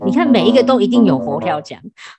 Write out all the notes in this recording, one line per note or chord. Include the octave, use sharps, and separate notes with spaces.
G#2 B3
A2
A#2
A2
A#2 C4
G#2
G2 A#3
G#2
A2